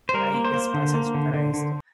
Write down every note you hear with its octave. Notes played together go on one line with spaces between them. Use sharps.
C5
G3 A#4
A#3
C5
A#3
D3
A#3
D3
D3
D3